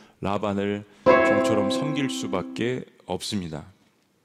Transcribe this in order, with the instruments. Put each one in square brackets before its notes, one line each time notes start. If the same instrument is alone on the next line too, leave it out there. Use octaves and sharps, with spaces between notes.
[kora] C4 E4 C5 C#5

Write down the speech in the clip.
라반을 종처럼 섬길 수밖에 없습니다.